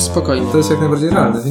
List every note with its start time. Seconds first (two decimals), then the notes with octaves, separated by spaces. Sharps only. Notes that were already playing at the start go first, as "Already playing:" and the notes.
Already playing: F2
0.39 G2
1.11 G#2 C3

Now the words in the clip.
spokojnie. To jest jak najbardziej realne.